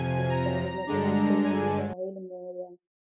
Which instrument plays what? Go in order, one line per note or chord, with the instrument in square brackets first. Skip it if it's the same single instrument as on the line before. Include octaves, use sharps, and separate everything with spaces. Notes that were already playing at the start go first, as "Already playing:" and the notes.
Already playing: [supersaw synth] F2 C3 F3 G#5
A#5
G2 D3 G#3 D4
G#5